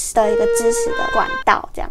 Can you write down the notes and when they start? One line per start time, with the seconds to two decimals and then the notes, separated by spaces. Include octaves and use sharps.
0.24 A#4
0.90 C5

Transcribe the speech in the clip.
的一个支持的管道，这样。